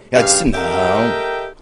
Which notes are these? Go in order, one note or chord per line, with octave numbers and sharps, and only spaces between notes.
G2 C#3 G4 F5
G4 A4 A#4 D#5 E5 G5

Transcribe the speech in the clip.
Ela disse: Não.